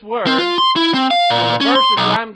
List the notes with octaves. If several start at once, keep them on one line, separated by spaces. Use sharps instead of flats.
C4
F4
C6
E4
C4
F5
A#2
C#4
C6
B1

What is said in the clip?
word, on the verses that I'm